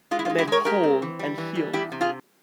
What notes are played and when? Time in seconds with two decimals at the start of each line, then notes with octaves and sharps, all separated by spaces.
0.11 G#3 F4
0.19 E4
0.25 F4
0.30 G#3
0.38 E4 G4
0.47 G#3 A#4 C#5
0.65 G#3 G4 A#4
0.83 C4
1.02 E3
1.19 G3
1.38 E3
1.55 G3
1.73 E2 E4 G4
1.92 C3
2.01 F4 G#4